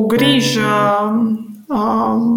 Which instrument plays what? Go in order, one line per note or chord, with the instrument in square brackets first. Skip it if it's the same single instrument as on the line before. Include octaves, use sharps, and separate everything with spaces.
[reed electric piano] C#3 B3 D4 B4 A6